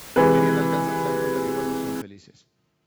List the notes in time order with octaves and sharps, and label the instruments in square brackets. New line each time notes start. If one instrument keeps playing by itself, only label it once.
[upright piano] C3 E3 G#3 B4